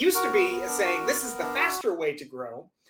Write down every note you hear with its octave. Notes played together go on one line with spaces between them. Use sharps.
F#4 A#4
B3
B3
D4
F#4
B3
B3
D4
F#4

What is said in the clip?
used to be saying this is the faster way to grow